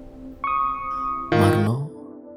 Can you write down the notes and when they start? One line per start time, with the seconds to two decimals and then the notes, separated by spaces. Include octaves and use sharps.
0.44 C#6 D#6
1.32 D#3 F4